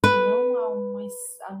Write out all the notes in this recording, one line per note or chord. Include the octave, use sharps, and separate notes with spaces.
B4